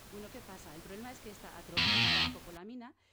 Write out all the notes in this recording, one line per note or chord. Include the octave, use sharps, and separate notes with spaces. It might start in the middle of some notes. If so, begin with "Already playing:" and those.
E2
G#2
A#2
E2